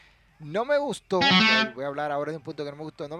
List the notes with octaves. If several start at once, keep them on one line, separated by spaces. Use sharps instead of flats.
C#4
F#3
A3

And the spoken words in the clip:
no me gustó, voy a hablar ahora de un punto que no me gustó, no